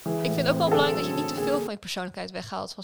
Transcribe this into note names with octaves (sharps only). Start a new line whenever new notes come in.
E3 G#4
A2
C4
G#4
D3 A4
F#3
D3
A#3 G#4